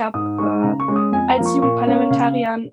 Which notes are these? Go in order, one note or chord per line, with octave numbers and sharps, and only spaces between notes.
G#2 D#6
G#3 D#4 C#6
C#3 A#5
C#6
G#3 C#4
D#6
F2 G#5
A#5
F3 A#3
C#6
A#2 C#6
A#3 C#4
C#3 F5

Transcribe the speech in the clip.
habe äh, als Jugendparlamentarierin